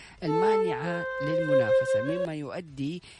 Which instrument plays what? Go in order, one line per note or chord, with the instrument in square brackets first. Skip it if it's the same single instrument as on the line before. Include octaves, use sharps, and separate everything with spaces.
[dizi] A4
C5
C#5